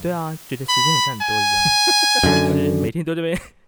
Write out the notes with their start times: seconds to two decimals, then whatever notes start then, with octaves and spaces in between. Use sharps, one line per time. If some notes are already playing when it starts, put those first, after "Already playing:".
0.69 B5
1.22 G#5
2.23 F#2 D3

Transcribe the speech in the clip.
对啊，觉得时间很像很多一样，殊不知每天都这边。